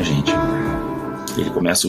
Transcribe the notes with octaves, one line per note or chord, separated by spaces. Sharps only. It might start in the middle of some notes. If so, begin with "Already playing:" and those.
Already playing: D2 C3 G3
D2 E4
C3 G3
C2
B2 G3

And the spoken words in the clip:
a gente. Ele começa,